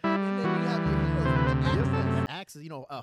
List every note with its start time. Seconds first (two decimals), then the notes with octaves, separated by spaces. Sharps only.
0.04 G3 E4
0.44 E3 F#4
0.85 D2
1.25 C3 C5
1.36 B4
1.47 C5
1.66 F#2 C5
1.93 A4
2.06 A3